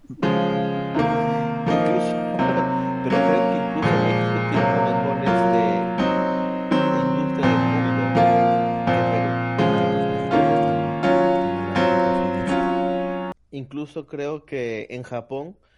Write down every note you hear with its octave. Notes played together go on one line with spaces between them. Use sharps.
C#3 F3 G#3
C3 D#3 A#3
F3 A#3 D#4
C3 F#3 C4
F#3 A#3 C#4
A#2 F3 G#3
C3 F#3 A#3
F#3 A#3 F4
F#3 C4 D#4
D#3 F#3 C4
A#2 F3 C4
F3 A#3 F4
A#2 F3 C4
C#3 F3 G#3
D#3 A#3 C#4 F4
F#3 C#4 F4
F#3 C4 F4
F#3 C#4 F4